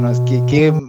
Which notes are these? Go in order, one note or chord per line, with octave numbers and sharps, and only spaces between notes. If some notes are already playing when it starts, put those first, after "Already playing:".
Already playing: B2
C#3
D#3